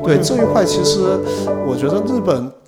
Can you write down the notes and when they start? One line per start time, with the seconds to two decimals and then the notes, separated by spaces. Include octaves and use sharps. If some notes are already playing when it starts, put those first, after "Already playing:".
Already playing: D2 E5
0.12 D3 G3
0.39 D5
0.43 D2 B4
0.64 A4
0.74 D3 G3
0.85 A4
1.05 G2 B4
1.26 B4
1.37 G3
1.47 D5
1.68 G2
1.89 D5
2.00 G3
2.10 B4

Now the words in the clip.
对这一块，其实我觉得日本